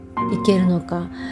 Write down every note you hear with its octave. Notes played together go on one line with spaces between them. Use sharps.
A#2 F#3 A#3 C6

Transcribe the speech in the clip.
いけるのか、